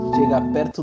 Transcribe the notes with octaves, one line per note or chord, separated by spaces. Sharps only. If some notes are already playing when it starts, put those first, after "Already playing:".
Already playing: B2 F#3 A3
E2 A5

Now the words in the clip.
chega perto